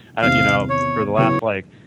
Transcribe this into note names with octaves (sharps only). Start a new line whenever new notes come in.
E2 C3 D#3 F5
C#5
C#3 F#3 B3 E4 C#5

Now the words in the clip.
I, you know, for the last like